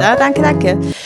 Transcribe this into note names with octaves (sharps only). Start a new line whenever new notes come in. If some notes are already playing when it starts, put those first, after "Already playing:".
Already playing: E5
C#5
F#2 C#3 E3 G#4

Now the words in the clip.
Ja, danke, danke.